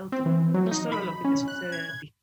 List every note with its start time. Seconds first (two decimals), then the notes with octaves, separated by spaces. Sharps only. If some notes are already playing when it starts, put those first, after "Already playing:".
0.12 C4
0.26 E3
0.54 F#3
0.71 D#4
0.92 B5
1.25 C#4
1.48 F#6
1.72 G#6